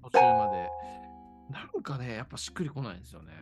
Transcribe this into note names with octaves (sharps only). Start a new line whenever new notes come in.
C5 F#5 G#5 A#5